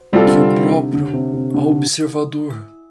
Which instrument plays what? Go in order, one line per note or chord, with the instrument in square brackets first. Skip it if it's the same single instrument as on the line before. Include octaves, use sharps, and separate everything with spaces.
[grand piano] C3 [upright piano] G3 C4 F4 A4
[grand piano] D3
C3
D3
C3
C3
D3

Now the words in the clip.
que o próprio observador